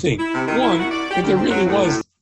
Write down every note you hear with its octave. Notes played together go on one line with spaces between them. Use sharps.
E4
C3
D#3
E4
F#4
D5
G4
D2
C4
F#3
A2
A2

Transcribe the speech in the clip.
things. One, that there really was